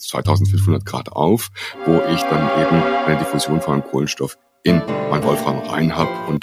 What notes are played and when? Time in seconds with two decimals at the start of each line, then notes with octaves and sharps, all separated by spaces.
0.25 G2
1.76 B3 C#4 G4 C#5 F5
4.67 A3 E4 D5
4.87 B2 D3 F3 G3 C4
5.22 A3 A#3 D4 G4
6.00 F3 G4 B4 C5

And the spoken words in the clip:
2500 Grad auf, wo ich dann eben eine Diffusion von einem Kohlenstoff in mein Wolfram rein habe und